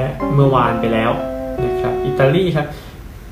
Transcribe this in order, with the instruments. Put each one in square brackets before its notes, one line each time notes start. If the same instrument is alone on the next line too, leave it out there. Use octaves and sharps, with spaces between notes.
[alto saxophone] G3 [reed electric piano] C#4 C6
[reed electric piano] D#3 C#4 F#4 [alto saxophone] C4
[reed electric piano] C5 F5 E6
E5
[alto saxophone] F#4